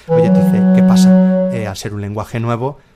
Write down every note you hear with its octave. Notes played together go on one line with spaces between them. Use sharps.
E3
F#3